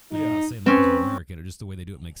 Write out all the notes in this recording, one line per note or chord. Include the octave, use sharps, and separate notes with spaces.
D#4
C4 C#4 B4